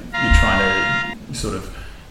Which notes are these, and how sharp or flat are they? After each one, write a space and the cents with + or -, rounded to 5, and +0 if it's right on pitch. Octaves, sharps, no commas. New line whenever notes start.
F4 +0 F5 -10 A#5 +20